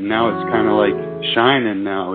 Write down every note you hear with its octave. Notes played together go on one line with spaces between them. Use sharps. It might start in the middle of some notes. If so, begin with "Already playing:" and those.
F#2 E3 C#4 F#4
E2 C#3 F#3
C#3 E3 A3 E4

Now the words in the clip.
And now it's kind of like shining now.